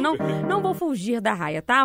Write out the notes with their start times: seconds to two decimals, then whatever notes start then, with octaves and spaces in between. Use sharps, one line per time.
0.19 D#3 G3
0.43 D#3 G3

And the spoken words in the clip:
Não, não vou fugir da raia, tá?